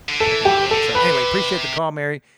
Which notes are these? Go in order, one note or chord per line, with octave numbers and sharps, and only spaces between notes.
D3
E3 A4
G4
D3
C3
D3 A4
C3 B4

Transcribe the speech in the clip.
put into that. So anyway, appreciate the call, Mary,